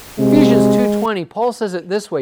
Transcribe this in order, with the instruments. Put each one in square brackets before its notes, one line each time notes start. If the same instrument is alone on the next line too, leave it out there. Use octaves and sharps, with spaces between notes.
[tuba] C3 [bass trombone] G#3